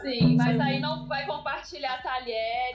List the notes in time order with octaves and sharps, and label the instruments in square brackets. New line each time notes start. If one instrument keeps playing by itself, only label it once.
[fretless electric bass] D3 E3 A3 B3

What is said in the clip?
Sim, mas aí muito. não vai compartilhar talheres.